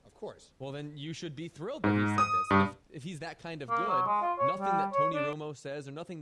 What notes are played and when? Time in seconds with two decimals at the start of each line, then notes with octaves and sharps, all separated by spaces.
1.84 G#2
2.18 D#6
2.51 G2
3.70 A#3
3.88 F#3
4.06 G#3
4.21 F4
4.38 C#5
4.58 G3
4.93 C#5
5.14 D4